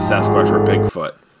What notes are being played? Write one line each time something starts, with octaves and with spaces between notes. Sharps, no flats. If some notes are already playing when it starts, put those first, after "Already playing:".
Already playing: G#2 F3 G4
G#1 G#4
G#1 A4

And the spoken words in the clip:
Sasquatch or a Bigfoot.